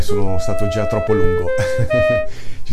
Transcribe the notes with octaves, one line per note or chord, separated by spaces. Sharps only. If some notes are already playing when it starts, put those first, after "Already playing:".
G#4
E5
A4
C5
D#5